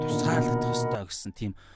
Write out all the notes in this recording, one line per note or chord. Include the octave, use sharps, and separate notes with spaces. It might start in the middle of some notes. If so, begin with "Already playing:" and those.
Already playing: B2 D#3 A#4 D#5 F#5 B5
A#2 D3
A#2
B2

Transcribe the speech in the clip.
Тусгаарлагдах ёстой гэсэн тийм